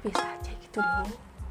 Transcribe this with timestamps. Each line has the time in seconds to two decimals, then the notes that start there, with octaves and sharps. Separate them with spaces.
0.15 F4 G#4
0.78 G#5 F6